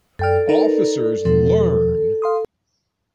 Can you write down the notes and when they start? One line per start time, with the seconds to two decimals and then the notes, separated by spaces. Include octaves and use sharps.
0.19 F#2 A4 D5 G5 F6
0.49 D#4 A#4 B4
1.25 E2 B2 F3 A4
2.22 F5 C6 D#6